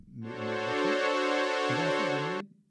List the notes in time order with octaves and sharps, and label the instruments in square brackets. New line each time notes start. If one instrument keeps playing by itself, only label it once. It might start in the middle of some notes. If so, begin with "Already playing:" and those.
[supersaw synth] D4 F#4 A4 C5 C#5